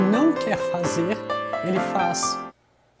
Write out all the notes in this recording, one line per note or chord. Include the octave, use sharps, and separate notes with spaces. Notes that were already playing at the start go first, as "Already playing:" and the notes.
Already playing: C3 E3 B3 D4 C6
D5
C5
C5
A2 G3 D4
D5
E5
C3 F3 A3 D4 F5
G5
D6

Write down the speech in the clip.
não quer fazer, ele faz.